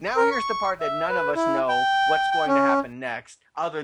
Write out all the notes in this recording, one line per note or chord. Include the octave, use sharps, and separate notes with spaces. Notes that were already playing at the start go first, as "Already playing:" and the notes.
A#4
C#6
E5
B4
E4
G5
G5
C#4